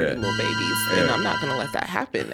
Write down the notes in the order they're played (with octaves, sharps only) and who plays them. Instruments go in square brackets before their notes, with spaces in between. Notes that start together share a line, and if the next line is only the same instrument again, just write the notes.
[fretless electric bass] A2 [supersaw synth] B5 G6 [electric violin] F6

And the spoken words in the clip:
pretty little babies and I'm not gonna let that happen.